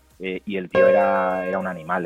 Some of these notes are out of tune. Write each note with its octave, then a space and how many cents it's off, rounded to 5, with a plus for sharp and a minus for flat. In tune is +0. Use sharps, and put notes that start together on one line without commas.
C5 +45